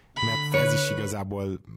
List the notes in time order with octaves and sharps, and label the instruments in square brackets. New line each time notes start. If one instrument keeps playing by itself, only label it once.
[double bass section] D3 [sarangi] B5
[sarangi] B4 [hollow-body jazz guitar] C#5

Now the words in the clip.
mert ez is igazából